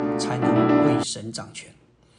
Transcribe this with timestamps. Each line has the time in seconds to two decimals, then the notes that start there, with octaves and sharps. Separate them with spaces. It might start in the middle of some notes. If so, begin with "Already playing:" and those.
Already playing: C#2 B2 A3 D4
0.42 B1 B2 A3 D4
0.56 E4
0.69 D4